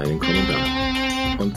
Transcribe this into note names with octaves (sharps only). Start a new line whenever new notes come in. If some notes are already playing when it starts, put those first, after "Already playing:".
C4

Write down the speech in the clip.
einen Kommentar. Und